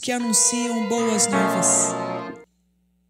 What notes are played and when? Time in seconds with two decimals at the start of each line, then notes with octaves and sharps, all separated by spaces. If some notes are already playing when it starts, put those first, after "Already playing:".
0.20 A#4 B4 F5
0.98 A#2 B3 B5
1.33 B2 F3 F#3 A3 C#4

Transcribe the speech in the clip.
que anunciam boas novas.